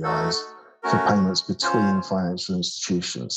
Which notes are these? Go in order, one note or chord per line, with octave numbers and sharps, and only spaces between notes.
A3 D#4 F#4 A4
A3 C#4 F#4 A#4
C#4 F4 C5